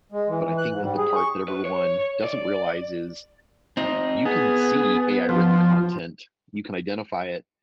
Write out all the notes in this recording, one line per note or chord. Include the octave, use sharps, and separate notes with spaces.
G#3
E3
E3
F#6
G#2
G3
G#4
C#6
B4
C#5
D5
C4 D#4
B3 G#4
F3